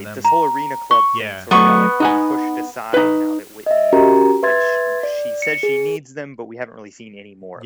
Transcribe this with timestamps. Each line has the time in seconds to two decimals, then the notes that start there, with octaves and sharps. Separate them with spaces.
0.25 A#5
0.91 C#6
1.51 F#3 A3 B3 C#6
2.00 D#4 F#5 G#5
2.94 D#4 B4
3.66 D#5 E5
3.92 C#4 F#4 G4 A#4 A#5
4.43 B4 E5 C6 G#6 A6
5.03 D5
5.42 C#7
5.63 G#4